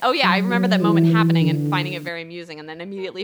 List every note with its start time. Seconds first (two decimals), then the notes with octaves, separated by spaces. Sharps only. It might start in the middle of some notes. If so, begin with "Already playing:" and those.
0.23 F#3
0.53 F#3
0.82 E3
1.12 E3
1.41 D3